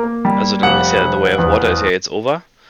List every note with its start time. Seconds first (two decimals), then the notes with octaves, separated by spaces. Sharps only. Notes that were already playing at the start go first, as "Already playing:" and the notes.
Already playing: A#3
0.25 G3
0.62 F1 F#5
1.00 F1
1.38 E2